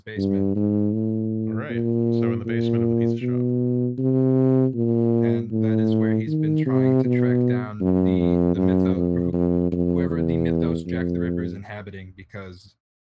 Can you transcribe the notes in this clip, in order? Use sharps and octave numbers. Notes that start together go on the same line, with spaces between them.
G2
G#2
A2
A#2
A#2
B2
C3
A#2
A2
D#3
C3
B2
F#2
F2
F#2
F2
F2
F2
E2
F2